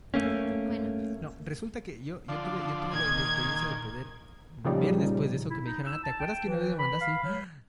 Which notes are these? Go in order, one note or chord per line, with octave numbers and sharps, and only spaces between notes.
A3 A#3 C#4
D3 F3
A#2 D#3 G#6
A#2 C#3 F3 G3 D#4
E4
D#4
E6
A5
G5
E3
B5
F5
F#3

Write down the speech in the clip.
emoticones. Bueno. No, resulta que yo, yo tuve, yo tuve la, la experiencia de poder ver después de eso que me dijeron, ah, ¿te acuerdas que una vez me mandaste? Y yo, "Ah,